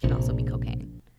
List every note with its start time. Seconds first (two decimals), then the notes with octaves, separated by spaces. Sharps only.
0.03 A#1 C3